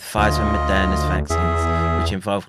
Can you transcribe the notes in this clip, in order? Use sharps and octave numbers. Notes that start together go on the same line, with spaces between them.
D2 F4 D#5
E2 G#4 E5